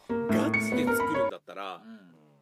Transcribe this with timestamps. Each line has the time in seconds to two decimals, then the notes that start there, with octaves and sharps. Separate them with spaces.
0.09 A#3
0.29 A2
0.54 C#7
0.72 B3
0.87 A#4
1.00 B5
1.14 C#5